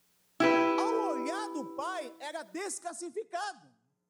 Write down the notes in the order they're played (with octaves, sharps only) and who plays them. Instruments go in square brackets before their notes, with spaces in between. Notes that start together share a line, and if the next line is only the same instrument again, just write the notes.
[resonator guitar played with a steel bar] E4 G4 B4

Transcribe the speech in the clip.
Ao olhar do pai, era desclassificado.